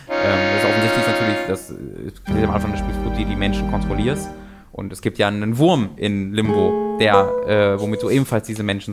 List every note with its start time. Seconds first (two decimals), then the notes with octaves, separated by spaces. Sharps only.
0.10 C#4 D#4 F4
2.25 D#2 G3 G5
2.78 G#1
6.45 A3 G#4
7.14 B4 E5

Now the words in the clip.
ähm, das offensichtlich ist natürlich, das äh, passiert am Anfang des Spiels, wo du die Menschen kontrollierst. Und es gibt ja einen Wurm in Limbo, der, äh, womit du ebenfalls diese Menschen